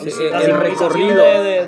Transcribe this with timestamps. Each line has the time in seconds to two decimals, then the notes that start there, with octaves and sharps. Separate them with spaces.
0.12 A#3
0.31 D4
0.50 F3
0.70 A#4
0.89 A#4
1.09 D5
1.28 D#4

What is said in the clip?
sí, Sí, el la simbolización recorrido. de, de-